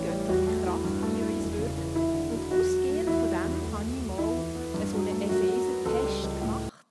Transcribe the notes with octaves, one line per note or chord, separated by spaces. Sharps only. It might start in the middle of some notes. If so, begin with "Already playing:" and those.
Already playing: A1 E3 C#4
G3
E2 F#4
A3
E4
G2
A3
E4
E1
C#3
E3
E1 E4
D3
F#3
E2 F#4
F#3
A3
E2 E4
G3
E2
D2
A3
D2
E2 E4
E3
B3
G2
F#3
A3
F#2 F#4
F#3
B3
C#2 A4
G3
C#2
A2